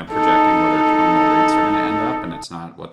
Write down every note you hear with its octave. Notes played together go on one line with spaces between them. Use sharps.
D#4 A4